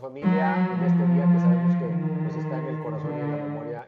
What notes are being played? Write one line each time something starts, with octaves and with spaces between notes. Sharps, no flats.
F#3
F3
D#3
D3